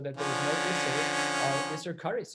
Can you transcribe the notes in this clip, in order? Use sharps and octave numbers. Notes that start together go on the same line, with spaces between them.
D3 F3 C#4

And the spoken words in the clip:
that there's no isser uh, isser karis